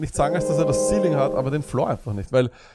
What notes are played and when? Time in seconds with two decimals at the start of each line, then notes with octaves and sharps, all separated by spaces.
0.16 D#3 G3 G#3 C5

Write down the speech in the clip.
nicht sagen, als dass er das Ceiling hat, aber den Floor einfach nicht, weil